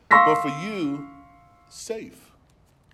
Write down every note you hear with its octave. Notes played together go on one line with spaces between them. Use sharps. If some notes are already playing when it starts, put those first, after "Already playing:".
F5 C6 C#6 E6 A#6 B6